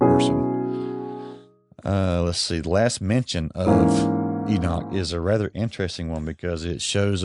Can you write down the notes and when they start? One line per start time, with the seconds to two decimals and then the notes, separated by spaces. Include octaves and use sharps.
0.01 B2 F#3 C#4 E4 G#4
3.66 G#2 E3 A#3 C#4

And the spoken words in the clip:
person. Uh, let's see. The last mention of Enoch is a rather interesting one because it shows